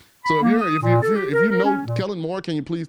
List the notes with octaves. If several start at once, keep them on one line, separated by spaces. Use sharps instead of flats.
B5
A#3
D#6
A#2
A4
G4
A#4
A#4
C#4
A#2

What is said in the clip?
So, if you're if you if you if you know Kellen Moore, can you please